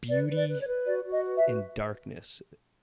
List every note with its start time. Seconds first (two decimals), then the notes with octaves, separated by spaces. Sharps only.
0.10 B4 D5
0.30 B4
0.35 D5
0.49 B4
0.61 C#5
0.67 B4
0.85 F#4 D5
1.05 F#4
1.11 D#5
1.24 B4
1.36 E5
1.44 F#4